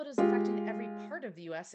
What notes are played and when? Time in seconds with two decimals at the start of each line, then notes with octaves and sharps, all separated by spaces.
0.18 G#3 F4 G4